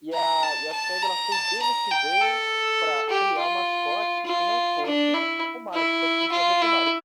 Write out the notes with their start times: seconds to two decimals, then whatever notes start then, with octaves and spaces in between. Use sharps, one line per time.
0.14 A#5
0.43 A5
0.72 A5
1.02 A#5
1.31 A5
1.62 A#5
1.91 G5
2.20 A4
3.09 G4
3.38 F4
4.26 F4
4.85 D4
5.14 E4
5.74 E4
6.32 F4
6.62 E4